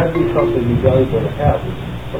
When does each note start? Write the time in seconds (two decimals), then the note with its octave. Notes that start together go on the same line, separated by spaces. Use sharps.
0.15 F4
0.39 F4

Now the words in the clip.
That'd be something you guys want to have, to